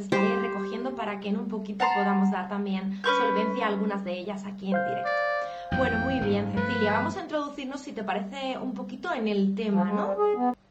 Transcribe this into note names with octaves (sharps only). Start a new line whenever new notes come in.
G4 C5
F#5 A5 A#5 C6
C#4 B4 C#6 G6
C5 F5 G6
D5
A1 F2 F#3 G5
F#1 G#2 G#3
G2 F3 A3 B4
F3
G#3
G3
G#4
B3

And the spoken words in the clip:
estaré recogiendo para que en un poquito podamos dar también solvencia algunas de ellas aquí en directo. Bueno, muy bien, Cecilia, vamos a introducirnos, si te parece, un poquito en el tema, ¿no?